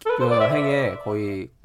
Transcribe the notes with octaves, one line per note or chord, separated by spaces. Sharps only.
A4
B4
C5
D5
E5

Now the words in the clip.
어, 행에 거의